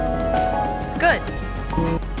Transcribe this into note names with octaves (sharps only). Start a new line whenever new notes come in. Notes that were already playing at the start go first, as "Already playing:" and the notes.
Already playing: E2 D#3 E5 F#5
E5
F#5
G#5
E3 A#5